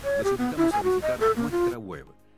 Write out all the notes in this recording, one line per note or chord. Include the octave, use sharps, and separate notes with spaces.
C#5
G4
B3
E4
G#5
F#4
D#5
A4
A#3
F4